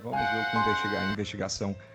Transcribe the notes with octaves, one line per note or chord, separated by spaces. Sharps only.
F#4 C5 F5 F#5 G#5
G#5 C6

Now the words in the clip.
Vamos ver o que investigar. A investigação